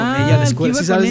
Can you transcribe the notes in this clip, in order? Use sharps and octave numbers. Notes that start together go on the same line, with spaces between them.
A2
B2